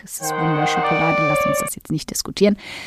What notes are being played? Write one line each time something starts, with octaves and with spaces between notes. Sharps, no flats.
D#3 C5 F#5 G5
D5 D6
C#5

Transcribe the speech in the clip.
Es ist Wunderschokolade, lass uns das jetzt nicht diskutieren.